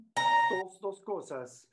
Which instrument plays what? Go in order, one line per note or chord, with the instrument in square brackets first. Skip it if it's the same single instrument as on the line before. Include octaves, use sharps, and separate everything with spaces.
[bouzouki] A#5